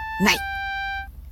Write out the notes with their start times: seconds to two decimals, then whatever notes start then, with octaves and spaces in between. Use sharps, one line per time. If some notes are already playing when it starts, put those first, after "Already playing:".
Already playing: A5
0.37 G5